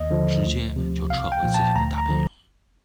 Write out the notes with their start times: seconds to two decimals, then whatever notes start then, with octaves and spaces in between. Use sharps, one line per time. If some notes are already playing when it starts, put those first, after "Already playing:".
Already playing: D#2 D#5
0.10 D3 F3
0.43 D2
0.76 C3 F3
1.10 C2 F5
1.32 G5
1.43 A#2 F3
1.54 A5
1.76 D2 A#5
1.98 A#5
2.09 D3 F3